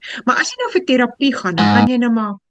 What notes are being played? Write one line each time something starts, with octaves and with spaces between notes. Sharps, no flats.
G#2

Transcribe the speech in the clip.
Maar as jy nou vir terapie gaan, dan kan jy nou maar